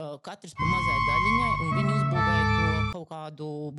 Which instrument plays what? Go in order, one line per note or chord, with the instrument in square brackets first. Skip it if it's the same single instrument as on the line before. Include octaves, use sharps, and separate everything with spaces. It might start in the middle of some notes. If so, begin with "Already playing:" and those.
[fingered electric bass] G1 A2 D3 [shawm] C6 [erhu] C#6
[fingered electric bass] C#3 A3 [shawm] E5
[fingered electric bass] D1 G#2 [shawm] A4 [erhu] D6